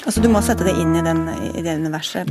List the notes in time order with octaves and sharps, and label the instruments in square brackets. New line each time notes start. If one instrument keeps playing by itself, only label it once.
[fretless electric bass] E2 [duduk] A#3
[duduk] E4